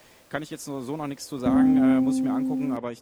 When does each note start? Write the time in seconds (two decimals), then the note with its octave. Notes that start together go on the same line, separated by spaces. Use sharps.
1.46 C4